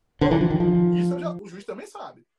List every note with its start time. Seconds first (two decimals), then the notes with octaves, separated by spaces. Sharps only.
0.21 D3
0.31 E3
0.41 F3
0.50 D#3
0.60 F3